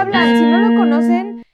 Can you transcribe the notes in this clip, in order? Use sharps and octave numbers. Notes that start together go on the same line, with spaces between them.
A#3